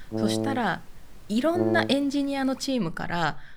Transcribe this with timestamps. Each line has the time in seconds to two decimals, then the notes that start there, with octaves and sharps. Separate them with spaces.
0.12 A2
1.55 A2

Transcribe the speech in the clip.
そしたら、いろんなエンジニアのチームから、